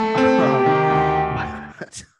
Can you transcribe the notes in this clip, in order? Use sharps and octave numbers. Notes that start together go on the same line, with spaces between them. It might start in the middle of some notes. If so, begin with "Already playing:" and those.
Already playing: A3 A4
C4
C3 G4
D#3
D2